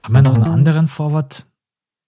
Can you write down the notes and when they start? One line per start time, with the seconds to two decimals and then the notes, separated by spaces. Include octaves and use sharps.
0.15 G#2
0.25 C3
0.35 A#2
0.46 E3